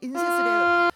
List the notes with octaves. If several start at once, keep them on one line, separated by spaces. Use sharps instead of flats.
F4